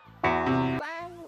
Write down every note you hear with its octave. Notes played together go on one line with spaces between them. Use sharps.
E2 E4 F#4
C3